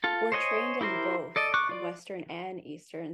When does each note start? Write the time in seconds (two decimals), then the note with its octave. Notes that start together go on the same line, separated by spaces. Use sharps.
0.04 F4 A4
0.32 C5 C#5 D#5 F#5 G#5
0.81 E4 G4 A#4 C5
1.36 A4 D5 D#5
1.54 C#6 D6 F#6
1.69 F4 D5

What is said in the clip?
We're trained in both Western and Eastern.